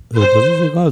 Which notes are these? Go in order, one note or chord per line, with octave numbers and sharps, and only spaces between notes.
C5